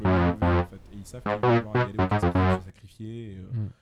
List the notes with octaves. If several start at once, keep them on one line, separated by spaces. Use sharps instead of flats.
F#2
F2
F2
G#2
B2
A#2
B2
F#2
G#2
F2
F#2